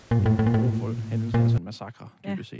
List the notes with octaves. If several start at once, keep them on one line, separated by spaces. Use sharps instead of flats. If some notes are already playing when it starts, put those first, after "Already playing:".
A#2
G2
A2
A2
A#2
A2
A#2
A2
A#2
A2
A#2
A2
A#2